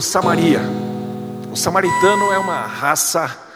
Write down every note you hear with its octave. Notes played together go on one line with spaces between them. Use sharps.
G#2 B2 D#3
B5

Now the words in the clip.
Samaria. O samaritano é uma raça